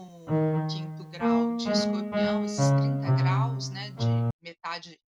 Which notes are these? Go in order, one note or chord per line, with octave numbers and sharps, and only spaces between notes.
D#3
A#3
G#3
G#3
C#3
C3
A#2